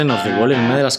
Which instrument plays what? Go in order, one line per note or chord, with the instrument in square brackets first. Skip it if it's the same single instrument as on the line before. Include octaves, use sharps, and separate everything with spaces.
[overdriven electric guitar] A4 F5
A#2
E2 A#2